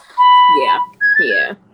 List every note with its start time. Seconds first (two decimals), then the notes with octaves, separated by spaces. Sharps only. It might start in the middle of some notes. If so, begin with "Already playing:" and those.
0.18 B5
1.01 G#6
1.15 A6
1.30 G#6